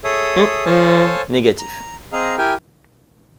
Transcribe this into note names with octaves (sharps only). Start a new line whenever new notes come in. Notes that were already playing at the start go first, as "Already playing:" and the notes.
G#4 A4 C#5 E5 D#6
A4 C5 C#5 F5 G#5 A5
A#5
C4 G#4 D#5 F5 A#5
E4 G4 A#4 G5 G#5